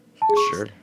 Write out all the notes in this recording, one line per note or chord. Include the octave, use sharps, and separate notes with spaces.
A5
G#4
C#6